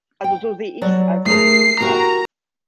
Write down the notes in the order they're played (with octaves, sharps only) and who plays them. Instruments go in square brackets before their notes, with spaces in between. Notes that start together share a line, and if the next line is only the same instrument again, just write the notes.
[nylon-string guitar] G5
F#3 G3 D5
[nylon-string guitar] A3 G#4 A#4 [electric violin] C7
[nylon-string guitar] F#4 G4 A#4 [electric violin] A#5